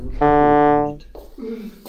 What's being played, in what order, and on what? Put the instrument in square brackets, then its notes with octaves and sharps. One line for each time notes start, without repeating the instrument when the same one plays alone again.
[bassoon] D3